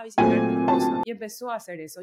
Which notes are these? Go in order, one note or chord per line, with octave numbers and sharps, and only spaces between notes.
A#2 F#3 A3 C4 G#5
A5